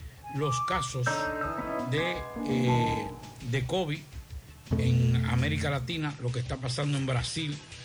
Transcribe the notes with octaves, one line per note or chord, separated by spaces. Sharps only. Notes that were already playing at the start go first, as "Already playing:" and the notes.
G#5
D6
D3 D#4 C#5 E6 G6
E3 D#6 E6
B3 C#4 D#4 E4 D#5
G#3 B3 D6 G#6 C7
A#3 D4
D#1 A#3
F#2 D#3 D4 A5
F2 B2 A3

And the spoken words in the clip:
los casos de, eh, de COVID en América Latina, lo que está pasando en Brasil,